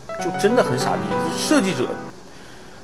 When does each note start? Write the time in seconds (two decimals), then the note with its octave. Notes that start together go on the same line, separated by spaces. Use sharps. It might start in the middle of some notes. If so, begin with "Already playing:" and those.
0.09 E5
0.19 F#3 F#5
0.34 C#3 F#5
0.50 B3 B4
0.66 C#3 A4
0.80 F#3 G4
0.96 A2
1.11 B3 B4